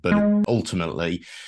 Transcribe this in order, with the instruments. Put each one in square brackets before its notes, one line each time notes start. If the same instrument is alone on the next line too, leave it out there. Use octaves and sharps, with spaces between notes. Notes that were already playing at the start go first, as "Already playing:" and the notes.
[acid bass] G#3